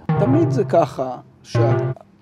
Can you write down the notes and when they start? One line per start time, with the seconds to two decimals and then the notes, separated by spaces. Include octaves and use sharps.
0.09 D#3
0.17 C3
0.26 A#2
0.33 C3
1.55 A#2
1.71 C3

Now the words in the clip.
כן. תמיד זה ככה, שה...